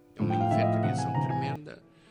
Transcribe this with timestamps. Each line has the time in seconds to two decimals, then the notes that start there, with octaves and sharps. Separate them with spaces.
0.20 A2 F3
0.30 G5
0.41 F5
0.51 A2 F3 E5
0.62 D#5
0.73 F5
0.83 C3 E3 F#5
0.98 G#5
1.15 C3 E3 A#5
1.30 G#5